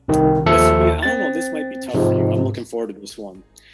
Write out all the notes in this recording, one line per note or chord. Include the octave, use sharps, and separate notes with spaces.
C2 C3 D#3
D#2 F3 A4 E5 C#7
C4 A6
G#2 C3 F3 G#3